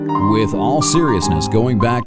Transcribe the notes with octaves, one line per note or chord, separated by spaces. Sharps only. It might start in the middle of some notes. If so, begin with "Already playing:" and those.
Already playing: D#3 G3 D4
A#5
C6
D#3 G3 D4
D6
C6
A#5
G#2 G3 C4 G#5
C6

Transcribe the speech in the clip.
with all seriousness, going back